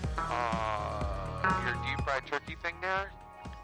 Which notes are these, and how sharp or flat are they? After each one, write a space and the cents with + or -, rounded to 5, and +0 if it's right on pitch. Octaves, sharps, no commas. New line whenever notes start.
E3 -15
F#3 +15